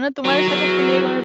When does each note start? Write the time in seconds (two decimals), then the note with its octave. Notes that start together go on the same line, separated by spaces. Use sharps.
0.25 D#3 F#3
0.49 E2 F#3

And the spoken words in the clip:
¿no? ¿Tu madre se ha confundido con el